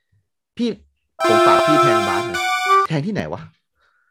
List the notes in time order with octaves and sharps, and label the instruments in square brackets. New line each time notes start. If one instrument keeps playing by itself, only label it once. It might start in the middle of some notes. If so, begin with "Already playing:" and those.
[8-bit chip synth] F4 G5 [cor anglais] E5
[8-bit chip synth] F#5 D6
[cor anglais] G4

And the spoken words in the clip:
พี่ผมฝากพี่แทงบาสหน่อยแทงที่ไหนวะ